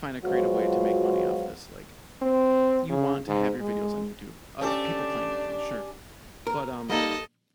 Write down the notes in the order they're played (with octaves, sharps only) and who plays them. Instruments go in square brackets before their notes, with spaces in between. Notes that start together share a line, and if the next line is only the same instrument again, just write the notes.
[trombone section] F3 F#3 G#3 B3 F4 F#4
[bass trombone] C4
C#3
G#2
G#3
[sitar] A3 A4 [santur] C#4 G4 [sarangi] D4
[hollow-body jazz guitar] A#4
[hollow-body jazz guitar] G3 A#3 D#4 [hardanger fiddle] A4 D#5